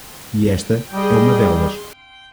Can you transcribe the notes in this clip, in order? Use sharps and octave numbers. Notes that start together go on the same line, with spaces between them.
G3 G#4 D#5 G5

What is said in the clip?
E esta é uma delas.